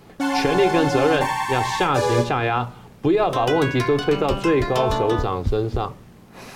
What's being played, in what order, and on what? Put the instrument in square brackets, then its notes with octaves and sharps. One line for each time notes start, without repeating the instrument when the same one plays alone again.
[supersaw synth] C#4 F#5 A5 C6
G5 A5 A#5 C6 C#6
G#4 B4 D5 G#5
[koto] C4
B4
C#5
F4
F#5
G3
G3
C5
F4
A3
D4
B3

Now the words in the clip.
权力跟责任要下行下压，不要把问题都推到最高首长身上。